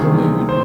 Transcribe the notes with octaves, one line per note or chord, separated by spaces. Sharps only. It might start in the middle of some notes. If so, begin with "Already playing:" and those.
Already playing: D2 C3 D#3 G3 A#3 G#4
C5